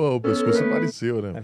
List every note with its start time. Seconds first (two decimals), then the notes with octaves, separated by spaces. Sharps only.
0.24 B3 C#4 A4
0.35 A4
0.45 A#4
0.50 A#3
0.54 A3 B3 B4